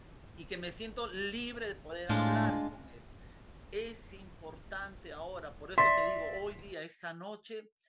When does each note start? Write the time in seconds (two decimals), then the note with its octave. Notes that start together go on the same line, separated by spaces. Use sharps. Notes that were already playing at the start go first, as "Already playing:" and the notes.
2.09 A2 G#3 D4 F4
5.78 D5 E5 C6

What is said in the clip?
y que me siento libre de poder hablar con él. Es importante ahora, por eso te digo, hoy día, esta noche,